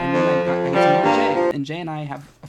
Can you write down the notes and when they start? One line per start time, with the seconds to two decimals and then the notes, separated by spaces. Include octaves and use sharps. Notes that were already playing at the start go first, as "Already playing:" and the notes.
Already playing: F3
0.14 F2
0.44 F2
0.74 F3 G3
1.04 G2 A#3
1.34 F3